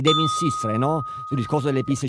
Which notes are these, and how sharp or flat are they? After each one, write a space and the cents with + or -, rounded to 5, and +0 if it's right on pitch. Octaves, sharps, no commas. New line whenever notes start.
D#6 +5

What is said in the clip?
deve insistere no? sul discorso delle piste